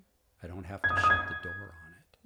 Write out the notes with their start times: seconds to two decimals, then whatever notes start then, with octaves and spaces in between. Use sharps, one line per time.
0.84 G#6
0.90 D#6
0.97 G#6
1.03 D#6
1.10 G#6